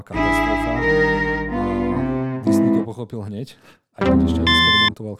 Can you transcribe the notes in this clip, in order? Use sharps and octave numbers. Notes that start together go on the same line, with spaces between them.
A1 D4 E4 G#4 E5
D#3 G3 A#4
B3 F4
C3
G#2 E3 G#3 C4 E4
E2 G3 C4
C6 A6